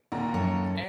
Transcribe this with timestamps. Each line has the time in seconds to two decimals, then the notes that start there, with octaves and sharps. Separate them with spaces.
0.12 D#2 A#2 A#5
0.34 F#2 A4 C#5